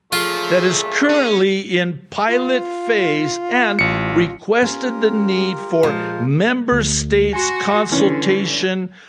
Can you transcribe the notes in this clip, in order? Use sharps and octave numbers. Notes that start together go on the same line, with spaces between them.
A#2 C#3 F3 A3 F4 G#4
C#4
F4
A1 C#7
C#4 F4 G4 A#4
A#2 F3 G#3
D2
F#4 G#5 C6
D3 E3 C#4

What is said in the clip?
That is currently in pilot phase and requested the need for member states consultation